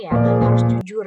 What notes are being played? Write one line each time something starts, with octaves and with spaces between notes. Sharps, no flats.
A#2 F3 A#3 D5
G#4 C5
A#2 F3 A#3